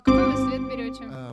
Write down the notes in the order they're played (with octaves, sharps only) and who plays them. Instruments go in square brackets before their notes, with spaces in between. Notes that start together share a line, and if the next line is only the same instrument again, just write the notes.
[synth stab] G#1 C4 D6